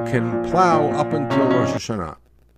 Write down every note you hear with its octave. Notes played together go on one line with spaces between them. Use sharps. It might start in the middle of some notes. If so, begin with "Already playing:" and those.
Already playing: A#2
F3
A#2
F3
A#2
A#2
A#2
C3 C#4
D#4
F3 C#4